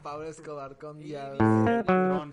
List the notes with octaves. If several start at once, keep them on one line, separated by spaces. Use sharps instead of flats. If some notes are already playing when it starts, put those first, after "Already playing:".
A2
A#3
F#3